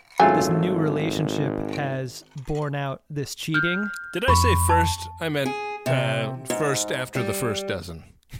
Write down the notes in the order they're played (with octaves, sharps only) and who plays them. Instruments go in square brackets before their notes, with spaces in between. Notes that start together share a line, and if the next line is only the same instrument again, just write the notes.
[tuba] G#1 [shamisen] C#3 G#5 [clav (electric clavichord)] F#3 A3 F4
[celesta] F6 G6
[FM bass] F2 [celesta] B5 C#6
[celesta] A5
[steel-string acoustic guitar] G#4
C3
G#2
G3